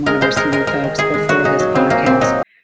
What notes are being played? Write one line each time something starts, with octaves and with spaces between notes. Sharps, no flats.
G#3 A#4
G#3 C5
G#3 A#4
G#3 A#4
G#3 A#4
D#3
D#3 G#4
G#3
F#3 F#4
A#2 D#4
F#3
F#3 C4
A#2 A#3
A#2 C4
F#3 D#4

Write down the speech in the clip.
one of our senior folks before this podcast.